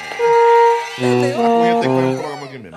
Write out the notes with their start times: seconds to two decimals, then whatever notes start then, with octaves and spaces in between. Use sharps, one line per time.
0.20 A#4
1.00 B2
1.36 A#3
1.83 C3